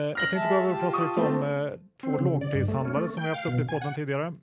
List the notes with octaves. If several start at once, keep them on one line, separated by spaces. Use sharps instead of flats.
F6 A#6 F#7
G#3 E5 A5
F4 G4 A5
C#6 D#6
A3 C4
C4
C#3
D5
G2
A3
C#4
A3
G5
F5
B2
G#5
F#5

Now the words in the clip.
Jag tänkte gå över och prata lite om eh, två lågprishandlare som vi haft uppe i podden tidigare.